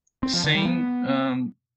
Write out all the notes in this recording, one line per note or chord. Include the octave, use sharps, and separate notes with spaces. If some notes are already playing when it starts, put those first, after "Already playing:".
C4
F3
D3
G3
B3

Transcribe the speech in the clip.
sem um,